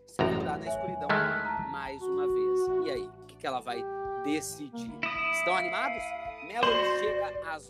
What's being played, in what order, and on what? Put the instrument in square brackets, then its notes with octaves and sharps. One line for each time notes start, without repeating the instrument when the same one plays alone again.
[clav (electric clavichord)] A1 F#2 A#5
[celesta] C#5 E5 G#5
[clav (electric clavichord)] D#3 G#3 A3 [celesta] F6 F#6 B6
[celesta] A5 A#5
[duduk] F#4
G4
A#3
[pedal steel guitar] E4 D#6
[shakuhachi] F5
[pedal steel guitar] F#4 C5 [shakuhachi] D5 [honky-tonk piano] C6 F#7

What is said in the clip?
se aventurar na escuridão mais uma vez. E aí, o que, que ela vai decidir? Estão animados? Mallory chega às